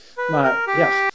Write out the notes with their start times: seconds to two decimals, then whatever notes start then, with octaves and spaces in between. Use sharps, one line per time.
0.18 B4
0.43 A#4
0.67 G4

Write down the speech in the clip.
Maar ja,